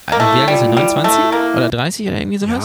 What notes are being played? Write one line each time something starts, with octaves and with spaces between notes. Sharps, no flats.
A#3
A3 E4
G3 F4
G3
E4
A3
A#3